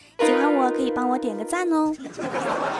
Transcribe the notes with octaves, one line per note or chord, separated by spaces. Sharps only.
D#4 F4 A#4 B4